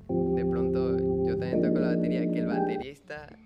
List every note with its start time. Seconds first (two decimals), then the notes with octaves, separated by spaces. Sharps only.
0.09 D2 G#2 F3 C4 G4
1.53 F3 G#3 A#3 D4 D#4
2.51 G4 G#4 G5